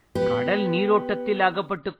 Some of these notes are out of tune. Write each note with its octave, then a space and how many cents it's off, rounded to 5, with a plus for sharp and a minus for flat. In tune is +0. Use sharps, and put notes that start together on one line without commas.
B3 +0 G4 +0 B4 +5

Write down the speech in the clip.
கடல் நீரோட்டத்தில் அகப்பட்டுக்